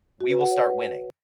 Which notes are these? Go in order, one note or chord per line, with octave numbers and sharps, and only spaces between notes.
F#4
B4
F#5
C#5
B4